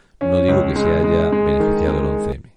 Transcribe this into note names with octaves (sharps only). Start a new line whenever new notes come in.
C#4
C#2
G#3
G#3
G#3
D#3
G#3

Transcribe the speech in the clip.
no digo que se haya beneficiado del 11M.